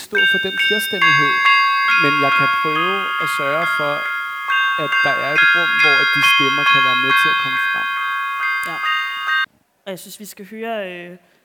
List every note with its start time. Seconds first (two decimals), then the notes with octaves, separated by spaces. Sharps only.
0.15 G6 C#7 F7
0.58 G6 C#7 F7
1.02 C#6 G#6 C7 F7
1.45 C#6 G#6 C7 F7
1.88 F6 C7 D#7
2.32 F6 C7 D#7
2.75 D#6 G#6 C7 G7
3.19 D#6 G#6 C7 G7
3.62 F6 G#6 C7
4.05 F6 G#6 C7
4.48 C#6 G6 C7 F7
4.92 C#6 G6 C7 F7
5.36 F6 G#6 C7 D#7
5.79 F6 G#6 C7 D#7
6.23 C#6 G#6 D#7 G7
6.66 C#6 G#6 D#7 G7
7.10 C#6 G6 C7
7.53 C#6 G6 C7
7.97 D#6 G6 C7
8.40 D#6 G6 C7
8.83 D#6 G6 A#6 F7
9.27 D#6 G6 A#6